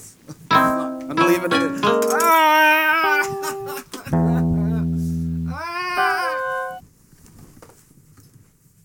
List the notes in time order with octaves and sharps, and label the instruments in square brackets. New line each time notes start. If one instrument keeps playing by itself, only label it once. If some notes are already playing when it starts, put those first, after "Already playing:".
[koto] C4 D#4 E4
F#3 E4
C#4 D5 G#5
G#3 A#3
[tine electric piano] G4
E2
[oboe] G4 [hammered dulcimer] F#5
[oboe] C5